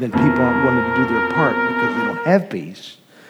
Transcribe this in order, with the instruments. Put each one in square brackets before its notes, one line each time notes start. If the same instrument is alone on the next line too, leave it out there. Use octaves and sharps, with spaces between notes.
[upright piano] F2 B2 E3 [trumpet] A#4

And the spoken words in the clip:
then people aren't wanting to do their part because they don't have peace.